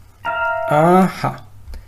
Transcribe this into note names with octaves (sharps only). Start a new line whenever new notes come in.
E5 F5 A#5